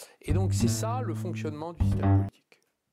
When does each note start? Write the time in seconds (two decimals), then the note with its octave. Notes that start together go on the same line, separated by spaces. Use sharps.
0.29 G2
0.60 A#2
0.66 A2
1.80 G2
1.91 F#2
2.02 G2